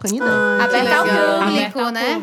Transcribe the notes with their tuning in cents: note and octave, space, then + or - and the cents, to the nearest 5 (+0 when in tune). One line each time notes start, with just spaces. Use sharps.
B4 +5
B4 +15